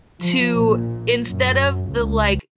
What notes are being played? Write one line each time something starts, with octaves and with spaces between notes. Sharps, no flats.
F3
A#1 A#2
F#2
C#2